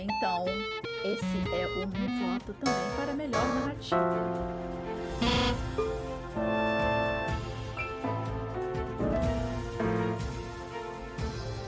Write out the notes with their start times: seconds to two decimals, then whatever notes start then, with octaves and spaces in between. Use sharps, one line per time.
0.10 A5
0.47 A4
0.85 A#4
1.22 F#3
1.46 G#4
1.94 G3
2.08 B3
2.66 B3 A4 C#5 E5 F#5
3.33 F2 A#2 C#4 C#5 D6
3.92 F3 F#4 E5
5.22 A#3 B4
5.78 A4
6.36 A2 A3 D5 A5
7.77 E6 D7 E7
8.04 A1 B5
8.54 F#4
8.99 A#2 D3 F3 G#3 D4 D#4
9.12 E2 E5
9.80 A2 F3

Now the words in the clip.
Então, esse é o meu voto também para a melhor narrativa.